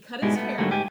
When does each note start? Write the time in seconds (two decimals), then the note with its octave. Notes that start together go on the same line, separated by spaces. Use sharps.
0.22 G#2 B2 G3 G#3 E4
0.36 A3 B3
0.58 G#2 D3 F#3 G3 A3 A#3
0.70 G#2 G4 G#5